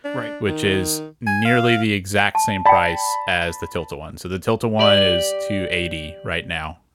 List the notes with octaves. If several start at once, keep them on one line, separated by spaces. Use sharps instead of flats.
D4
D#3
G#5
F5
A5
D5 G5 A5 B5
G4 D5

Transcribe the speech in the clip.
Right. which is nearly the exact same price as the Tilta one. So the Tilta one is 280 right now.